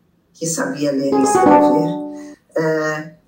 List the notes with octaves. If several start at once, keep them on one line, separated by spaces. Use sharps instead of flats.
G#4
G#4
F#4
D4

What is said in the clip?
que sabia ler e escrever. É,